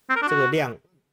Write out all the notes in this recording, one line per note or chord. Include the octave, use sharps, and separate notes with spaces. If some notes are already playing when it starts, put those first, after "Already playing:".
C4
A#4
D4
F#4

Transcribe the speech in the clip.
这个量